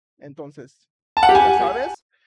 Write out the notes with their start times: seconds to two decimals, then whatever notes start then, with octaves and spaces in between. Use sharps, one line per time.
1.17 A5
1.23 F#5
1.29 G4
1.35 G#5